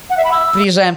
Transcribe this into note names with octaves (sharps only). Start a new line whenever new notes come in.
F#5
E5
B5
E6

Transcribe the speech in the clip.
приезжаем